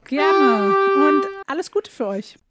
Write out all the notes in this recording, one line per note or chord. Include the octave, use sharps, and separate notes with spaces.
G4
G4